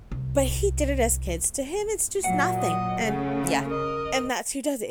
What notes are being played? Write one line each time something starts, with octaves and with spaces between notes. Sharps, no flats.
C2
A#2 F#3 F#5
D#5
C#3 A3
A#4 D#5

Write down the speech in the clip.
But he did it as kids. To him, it's just nothing. And Yeah. and that's who does it.